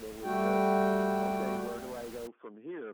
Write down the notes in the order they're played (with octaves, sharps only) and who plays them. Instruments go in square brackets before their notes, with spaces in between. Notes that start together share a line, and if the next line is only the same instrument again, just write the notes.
[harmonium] G3 A3 F#4 G5